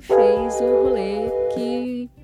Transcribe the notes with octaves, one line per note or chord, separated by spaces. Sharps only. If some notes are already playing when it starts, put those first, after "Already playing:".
G4 A4 B4 D#5 F5 G#5